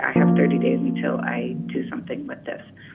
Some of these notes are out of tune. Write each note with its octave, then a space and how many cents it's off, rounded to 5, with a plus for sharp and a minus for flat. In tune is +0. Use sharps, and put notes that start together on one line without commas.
F3 +0 A#3 +0 C#4 +0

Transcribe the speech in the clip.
I have 30 days until I do something with this.